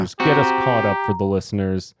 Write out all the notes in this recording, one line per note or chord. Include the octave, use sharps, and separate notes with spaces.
C4 F#4 G4 A#5